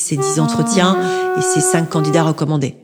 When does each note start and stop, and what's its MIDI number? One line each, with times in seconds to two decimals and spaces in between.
0.18 0.32 67
0.38 0.76 58
0.81 0.92 55
0.93 1.85 66
1.93 2.25 67